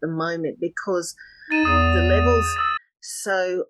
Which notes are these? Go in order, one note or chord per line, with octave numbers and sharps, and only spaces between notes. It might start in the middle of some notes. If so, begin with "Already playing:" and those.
D#4 A6 D#7 E7
E2 D#6 D#7
D#6 E6 A6